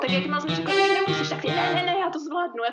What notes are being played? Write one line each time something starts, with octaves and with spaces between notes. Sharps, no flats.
F#3
E3
G4
D#3
D#3 F4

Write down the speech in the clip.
tak jak jsme řekli, už nemusíš, tak ty ne, ne, ne, já to zvládnu, já